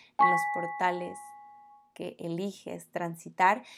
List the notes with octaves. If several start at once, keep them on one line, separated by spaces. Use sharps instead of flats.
G#5 C#6 B6